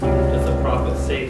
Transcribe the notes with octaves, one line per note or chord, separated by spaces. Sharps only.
C#2 C3 G3 C#4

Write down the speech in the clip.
you, does the prophet say